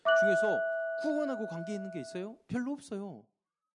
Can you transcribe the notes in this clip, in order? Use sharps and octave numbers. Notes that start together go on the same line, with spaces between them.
E5 D6 F#6 F#7